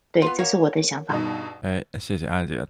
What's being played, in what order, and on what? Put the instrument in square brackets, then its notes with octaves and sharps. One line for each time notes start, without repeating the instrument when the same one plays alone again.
[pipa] B3 F4
A#3 F#4 C#5
[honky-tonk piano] G2 B2 D#4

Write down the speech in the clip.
对，这是我的想法。哎，谢谢安姐。